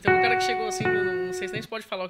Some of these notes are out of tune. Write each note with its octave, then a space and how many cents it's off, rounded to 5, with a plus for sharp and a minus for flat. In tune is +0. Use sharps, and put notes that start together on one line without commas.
F#4 +5
F#4 -15